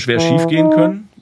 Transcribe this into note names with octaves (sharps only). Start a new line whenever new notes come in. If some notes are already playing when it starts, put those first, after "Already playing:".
E3
D#4